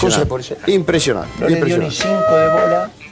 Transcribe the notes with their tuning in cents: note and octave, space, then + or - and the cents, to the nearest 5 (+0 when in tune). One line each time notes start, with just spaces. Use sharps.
D#5 +35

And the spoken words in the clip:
cosa de porcelana. Impresionante. no le dio ni cinco de bola.